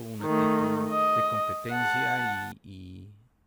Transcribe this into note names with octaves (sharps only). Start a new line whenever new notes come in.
D#3 A3
D#5
F#5 A5